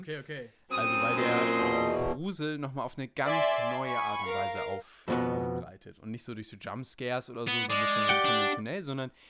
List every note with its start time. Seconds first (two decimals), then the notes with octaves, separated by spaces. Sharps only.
0.70 F#2 C4 D#6
1.17 A#2 D#5 C6 D#6
1.56 E2 B2
3.24 D5 E5 G#5 C6
3.84 G#5 B5 C#6
4.25 A#4 F5
5.08 F2 B2 B3
7.48 B3
7.70 G#3 D5
8.09 G4 F#5 G5
8.25 D4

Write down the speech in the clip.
okay, okay. Also weil der Grusel nochmal auf eine ganz neue Art und Weise auf, aufbreitet. Und nicht so durch so Jumpscares oder so, so ein bisschen konventionell, sondern